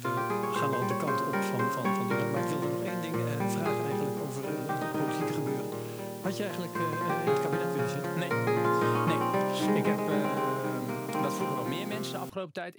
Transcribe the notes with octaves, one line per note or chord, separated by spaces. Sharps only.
A#2 F4
G4
G3 G#4
C#5
A#2 C5
C5
G3
C#5
C#3 C5
G3 A#4
C#3 C5
G3 C#5
A#2 A#4
F3
A#2
F3
A#2
G3
A#2 G#4
G3
C3
D#3 G3
C3 G4
D#4
D#3 G3 D#4
G4
A#2 G#4
G3
A#2
G3
A#2
F3
A#2 C5
C5
F3
G4
C#3 G#4
F3
C#3
F3
A#2 A#4
G#4
F3
F4
A#2 D#4
C#4
F3 C#4
C4
C3 G3
D#3 G3
G#3
C3 G#3
G#3
D#3 G3 G#3
C4
C3 C4
D#3 G3
C3 A#3
A#3
D#3 G3 C4
C3 C4
F3
C3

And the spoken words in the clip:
We gaan al de kant op van, van, van die. Maar ik wilde nog één ding uh, vragen eigenlijk over uh, het politieke gebeuren. Had je eigenlijk uh, in het kabinet willen zitten? Nee. Nee. Ik heb ehm, dat vroegen wel meer mensen de afgelopen tijd.